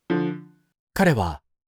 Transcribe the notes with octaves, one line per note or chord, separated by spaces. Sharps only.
D3 F3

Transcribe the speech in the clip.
彼は、